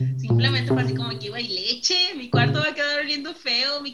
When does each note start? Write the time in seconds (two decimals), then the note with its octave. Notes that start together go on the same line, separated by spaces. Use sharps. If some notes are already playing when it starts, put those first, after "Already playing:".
Already playing: C3
0.30 A#2
0.70 C3
2.34 A#2 C#3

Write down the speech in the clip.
simplemente fue así como que, güey, leche, mi cuarto va a quedar oliendo feo, mi